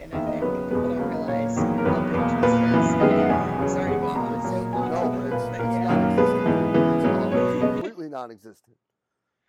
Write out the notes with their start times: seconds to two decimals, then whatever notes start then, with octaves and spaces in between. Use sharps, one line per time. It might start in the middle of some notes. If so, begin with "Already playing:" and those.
0.12 E2 D#3 A#3 E5
0.27 D#5
0.41 C#3 F#3 B3 B4
0.70 E2 B2 G#3 B3 B4
0.99 C#3 F#3 A#3
1.28 A#2 A#3 C#5
1.56 E2 D#3 F#3 A#3
1.78 A#4
1.85 E2 D#3 F#3 B3 B4
2.14 E2 B2 A#3
2.42 A#2 A#3 B4
2.71 F#2 E3 B3
3.00 F#2 D#3 G#3 B3 D#5
3.10 E5
3.19 F#5
3.30 E2 B2 F#3 B3 G#5
3.58 E2 C#3 F#3
3.86 E2 C#3 G#3 F#5
4.02 B5
4.15 B2 A#3 A#5
4.44 A#2 F#3 A#3
4.73 B2 F#3 B3 G#5
4.83 F#5
4.93 E5
5.01 B2 G#3 B3 B4
5.31 A#2 A#3 B4
5.59 A#2 A#3 A#4
5.89 F#2 D#3 F#3 A#3
6.17 B2 G#3 B3 B4
6.46 G#2 E3 B3
6.74 C#3 E3 B3
7.03 G#2 F#3 B3
7.32 B2 F#3 B3 C#5
7.60 C#3 G#3 B3 D#5